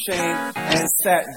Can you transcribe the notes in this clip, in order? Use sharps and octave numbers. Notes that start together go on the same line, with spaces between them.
A#3 C#4 G#4 B4
D#3 F#3 A#3 D#4 G#4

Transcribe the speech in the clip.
shame, and sat